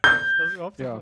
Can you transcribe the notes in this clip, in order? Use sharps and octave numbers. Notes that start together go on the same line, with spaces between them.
G6